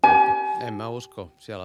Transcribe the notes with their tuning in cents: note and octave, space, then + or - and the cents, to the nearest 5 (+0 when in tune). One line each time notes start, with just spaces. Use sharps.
G4 -20 G#5 +35